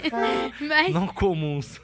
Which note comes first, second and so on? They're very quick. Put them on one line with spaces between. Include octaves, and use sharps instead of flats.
A#3 G4 A4 C4